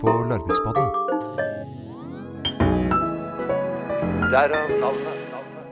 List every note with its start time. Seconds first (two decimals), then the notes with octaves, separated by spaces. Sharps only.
0.07 E4 G4 A4 E5 A#5 C6
0.49 D4 A4 D#6 E6
0.75 G4 G#4 F5 D6
0.94 D6
1.08 D#4 C5
1.38 C#5 D#5
2.45 G7
2.60 B1
2.91 E6
3.49 C#5
3.89 D5
4.02 F1
4.22 F6
4.53 A6
4.69 G#4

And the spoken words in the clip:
på Larviksbodden. Derav navnet.